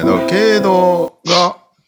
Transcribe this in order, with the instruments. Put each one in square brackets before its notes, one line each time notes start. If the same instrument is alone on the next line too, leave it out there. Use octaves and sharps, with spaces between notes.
[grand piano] C4 E4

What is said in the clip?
だから、軽度が、